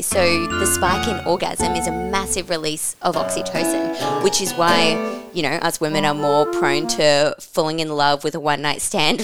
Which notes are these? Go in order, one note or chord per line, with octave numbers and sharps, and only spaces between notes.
F2 A3 D4 D5
F2 F4 F6 F#6 F7
E2 C#3 A3 C#4 F#5 D#6
C#2 A#3 B3 A4 F#5
F#2 B2
B3 C#4 E4
G2 B2 D3 G#4
A#4
B3
G3 A3 B3 G4 D5
G3
A4
F4
A#3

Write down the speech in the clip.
So the spike in orgasm is a massive release of oxytocin, which is why, you know, us women are more prone to falling in love with a one night stand